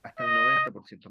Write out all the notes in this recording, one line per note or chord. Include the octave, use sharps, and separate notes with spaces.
D#5